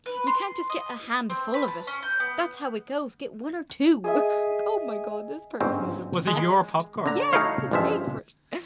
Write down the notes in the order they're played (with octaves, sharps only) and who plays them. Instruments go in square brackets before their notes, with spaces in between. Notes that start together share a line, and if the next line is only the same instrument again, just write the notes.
[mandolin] B4
C6
D#5
C4
B4
A5
C#4
G6
B3
[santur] G#4 D#5 E5
[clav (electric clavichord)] G1 G#2 C4 C#4
G#3
D3 A#5
A3 D#4 E4 F#4 C#5 F5
A1 G2 F3 G#3 E5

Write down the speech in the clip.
You can't just get a handful of it. That's how it goes. Get one or two. oh my god, this person is obsessed. Was it your popcorn? Yeah, I paid for it.